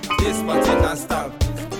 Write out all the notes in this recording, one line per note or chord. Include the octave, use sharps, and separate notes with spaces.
C6 D#6 C#7 D#7 F#7
A3 G4
C4 D#4 G4 G#4 C5 C#5
C4 C#4 F4 A#4 B4 D5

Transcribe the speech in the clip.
This party non-stop.